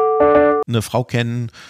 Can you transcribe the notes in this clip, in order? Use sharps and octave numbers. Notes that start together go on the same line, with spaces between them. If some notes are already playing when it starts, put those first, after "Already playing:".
Already playing: A4 F#5 D6
D4 A4 F#5 D6
D4